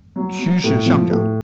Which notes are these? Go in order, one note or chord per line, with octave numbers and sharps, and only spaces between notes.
F#3
F#3
A2
F3
A2